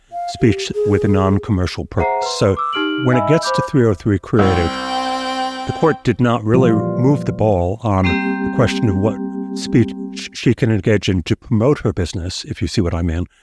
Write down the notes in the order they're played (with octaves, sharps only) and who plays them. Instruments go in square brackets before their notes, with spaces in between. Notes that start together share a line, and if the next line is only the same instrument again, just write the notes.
[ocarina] F5
G4
G#4
[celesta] G#4 C5 E5 F#5 A#5 C7
B4 C6
D6 E6
D#4 G4 F6 D7 F#7
D#5 E5 G#5 B5 E6
C5 B5 D6 G6
[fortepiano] C2 [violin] C4 G5
[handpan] A#2 E3 F3 G3 F4
[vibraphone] G3 A#3 C4 G4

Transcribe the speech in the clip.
speech with a non commercial purpose. So when it gets to 303 creative, the court did not really move the ball on the question of what speech she can engage in to promote her business, if you see what I mean.